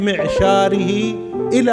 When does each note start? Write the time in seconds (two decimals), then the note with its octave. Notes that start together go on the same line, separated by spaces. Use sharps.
0.19 D5
0.27 C5
0.36 B4
0.43 B2 A4
0.74 B2
1.02 F4
1.33 B2 G4
1.39 A4
1.46 G4